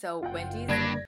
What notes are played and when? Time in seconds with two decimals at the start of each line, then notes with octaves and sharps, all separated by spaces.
0.23 F#1 F4 F#5 G5
0.69 D3 G3 A#3 D4 B4 D5 G#6 A#6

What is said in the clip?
So Wendy's